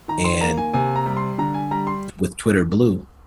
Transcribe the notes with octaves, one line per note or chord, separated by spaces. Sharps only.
D#3 A#5
C6
A#3 A#5
G#5
C3 G#5
A#5
G3
C6
D3 A#5
G#5
G3 A#5
C6